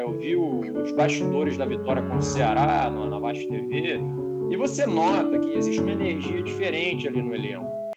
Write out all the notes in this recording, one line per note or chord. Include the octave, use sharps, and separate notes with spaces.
E3 A4
C#3
B3
D4
D3
F#3
F#2
G#3
F#2
D2 G#4
D2
E4
D2
D4 F#4
D3
D4
B2
B2
C#2
C#3
A3
C#3
A3 E4
D4
D4
A3
F#2
F#2
G#2 F#4
G#3
G#3
B2
B2
B2
G#3 E5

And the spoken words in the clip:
Eu vi os bastidores da vitória contra o Ceará no, na Vasco TV, e você nota que existe uma energia diferente ali no elenco.